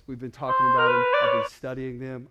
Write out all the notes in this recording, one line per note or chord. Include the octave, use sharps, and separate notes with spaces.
C5
A#4
B4
D5
C#5